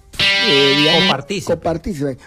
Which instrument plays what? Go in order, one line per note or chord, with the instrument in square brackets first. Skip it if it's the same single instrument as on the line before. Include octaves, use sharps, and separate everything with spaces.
[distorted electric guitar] G3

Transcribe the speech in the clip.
eh, digamos, copartícipe.